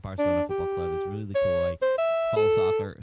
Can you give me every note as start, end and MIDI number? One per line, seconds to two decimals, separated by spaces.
0.18 0.43 62
0.50 1.22 67
1.35 1.70 73
1.82 1.96 72
1.98 2.35 76
2.36 2.81 69